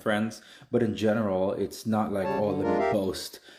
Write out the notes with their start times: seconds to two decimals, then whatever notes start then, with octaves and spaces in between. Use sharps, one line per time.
2.24 C#3 G3 C#5 A5
2.39 D3
2.62 G#3 D4 F4 A#4
2.79 G4 A#4 E5 F5